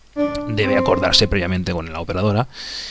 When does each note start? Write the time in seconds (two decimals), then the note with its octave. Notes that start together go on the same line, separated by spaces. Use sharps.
0.17 D4
0.63 C4